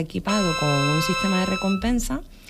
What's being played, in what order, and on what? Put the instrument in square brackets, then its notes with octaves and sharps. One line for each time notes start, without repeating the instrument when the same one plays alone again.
[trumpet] C5 [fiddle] E6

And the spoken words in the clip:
equipado con un sistema de recompensa